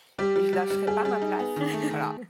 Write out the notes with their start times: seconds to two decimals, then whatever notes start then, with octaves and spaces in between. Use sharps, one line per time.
0.18 G3 G4
0.36 G3
0.53 G3
0.70 G3
0.87 G3 G#4
1.05 G3
1.22 D#4
1.39 B3
1.56 D#3
1.73 A3
1.91 D#3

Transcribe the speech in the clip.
et je lâcherai pas ma place. Voilà.